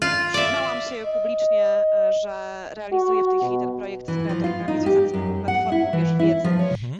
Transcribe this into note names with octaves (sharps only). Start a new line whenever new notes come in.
F4
D5 E5
D#5
F#4
B2
E3
F3
F4
D#4
G4
F#2
F#5
E4
E3
E4
F3
C#5